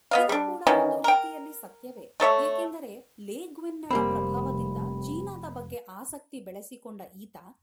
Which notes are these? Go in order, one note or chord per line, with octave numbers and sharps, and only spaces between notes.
B3 D#5 F5
G3 D4
D#3 E3 C#4
A#4 G5
A3 A4 C#5 E5
F1 G3 A#3 C4 B5